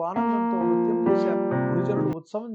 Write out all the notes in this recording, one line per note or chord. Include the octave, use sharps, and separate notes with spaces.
A#3
F3
G3
C3
D#3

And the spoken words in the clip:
ఆనందంతో నృత్యం చేశారు. మునిజనులు ఉత్సవం